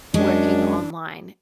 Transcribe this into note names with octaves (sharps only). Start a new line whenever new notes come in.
F#2 G#3 C#4 D4